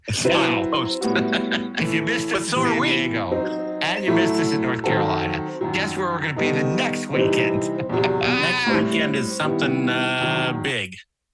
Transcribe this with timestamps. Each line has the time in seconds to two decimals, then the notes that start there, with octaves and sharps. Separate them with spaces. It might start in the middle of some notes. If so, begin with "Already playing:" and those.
0.25 F#3 C4 E4 B4
1.01 A2 G3 B3 F#4
1.78 A2 E3 A3
2.54 C3 E3 B3
3.31 F#3 C4 D#4
4.07 A2 F#3 A3 E4
4.84 D#3 F#3 C4 F#4 A4
5.61 F#2 D#3 F#3
6.36 D#3 G3 B3 D#4 A4
7.13 C3 E3 G3 C4 D#4
7.90 E2 C3 F#3
8.66 A2 G3 C4
9.42 D#3 G3 B3 E4
10.19 E2 D#3 F#3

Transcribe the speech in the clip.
It's Now, post. if you missed But us so in are San we. Diego and you missed us in North Carolina, guess where we're going to be the next weekend? Next weekend is something uh, big.